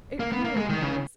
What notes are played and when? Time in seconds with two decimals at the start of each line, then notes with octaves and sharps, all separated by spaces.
0.20 A#3
0.32 B3
0.45 A#3
0.57 G#3
0.69 D#3
0.82 C#3